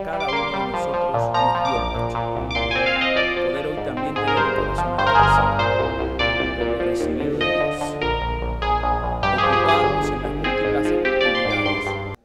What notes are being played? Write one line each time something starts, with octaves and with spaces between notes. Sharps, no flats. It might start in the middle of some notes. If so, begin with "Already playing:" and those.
Already playing: G3
G3
D6
C6
A#3 D6
G3
F3
F3
A#2
F3 A#5
F3
D6
A#1
A#2
A#2
C2
D6
A#2 C6
C4 G#5
F5
C4
D#5
F3 D5
F3
F3
G#2
C4
G#2 G#4
A#4
G2 C5
G1
F3
G2 C5
A#4
G1 G#4
A#4
G2
A#2 C5
C2
C2
A#2 D5
C2
A#2
F3
D#2
D3
F3 D#5
D3
D3
A#1 A#4
A#1
A#1
A#1 G#4
A#1
A#1
G2 G4
F3 G#4
G#4
G2
G#4
G1
G1
G1
C4 G#4
G#2
F3
C4 G4
F3 D5
C6
G#2
D6
G2 C6
G2